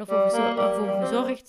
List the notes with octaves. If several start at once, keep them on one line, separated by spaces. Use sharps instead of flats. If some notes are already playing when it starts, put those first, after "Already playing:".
G3
A#3
G3
G3
C4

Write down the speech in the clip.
ervoor, ervoor gezorgd